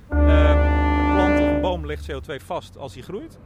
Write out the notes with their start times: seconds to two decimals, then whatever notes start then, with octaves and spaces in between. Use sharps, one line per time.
0.12 G#1 D2 D4